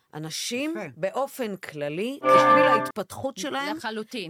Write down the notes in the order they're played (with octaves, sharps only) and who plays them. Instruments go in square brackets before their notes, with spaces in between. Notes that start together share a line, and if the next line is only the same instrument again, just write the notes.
[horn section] C3 D4 [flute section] C5 D6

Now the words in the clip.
אנשים יפה. באופן כללי, כן. בשביל ההתפתחות שלהם, לחלוטין.